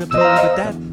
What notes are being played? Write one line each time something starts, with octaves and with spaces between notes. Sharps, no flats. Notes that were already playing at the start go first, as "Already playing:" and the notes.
C5 D#5 F5 A#5 E6